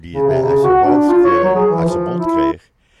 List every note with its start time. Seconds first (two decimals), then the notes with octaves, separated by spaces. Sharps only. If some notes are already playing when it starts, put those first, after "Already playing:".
0.14 C#3
0.28 C3
0.42 C#3
0.64 F#4
0.84 D4
1.09 F4
1.24 C#5
1.43 F#3
1.55 G#4
1.70 E3
1.84 F3
2.17 E4